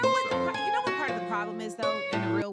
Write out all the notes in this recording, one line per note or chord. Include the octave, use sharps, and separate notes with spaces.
C5
F2
G#5
F#4
F3
C#5
A2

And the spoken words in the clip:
know what the pro- you know what part of the problem is though in a real